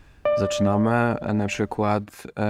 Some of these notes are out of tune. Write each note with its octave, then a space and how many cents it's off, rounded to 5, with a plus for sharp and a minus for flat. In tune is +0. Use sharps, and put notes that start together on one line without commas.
D5 +20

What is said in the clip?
Zaczynamy e, na przykład